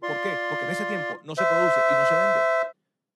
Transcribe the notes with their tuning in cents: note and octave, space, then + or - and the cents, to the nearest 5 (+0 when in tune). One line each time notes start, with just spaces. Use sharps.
F4 +0 D5 +0 C6 +10
C5 -30 E5 +0